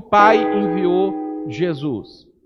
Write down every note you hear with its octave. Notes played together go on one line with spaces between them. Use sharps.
D#4 G#4 B4 G5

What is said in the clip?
Pai enviou Jesus?